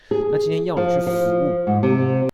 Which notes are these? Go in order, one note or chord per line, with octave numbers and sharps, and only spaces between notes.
G#4
F3
F3
G#2
C3